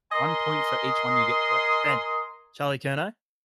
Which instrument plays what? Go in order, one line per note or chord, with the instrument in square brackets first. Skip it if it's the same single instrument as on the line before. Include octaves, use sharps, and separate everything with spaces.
[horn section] A#4 D#5 G#5 C6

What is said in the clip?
One point for each one you get correct. Ben, Charlie Curnow,